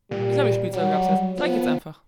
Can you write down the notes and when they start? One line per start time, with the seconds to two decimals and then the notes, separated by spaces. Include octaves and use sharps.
0.11 A#2 G3
0.73 F#3 G3
1.38 F3 B3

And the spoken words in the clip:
Ich glaube, die Spielzeuge gab es erst. Sag ich jetzt einfach.